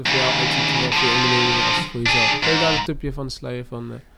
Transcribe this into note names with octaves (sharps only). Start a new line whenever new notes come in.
D#2 C#3
D3 F3
D4 G#4
G#2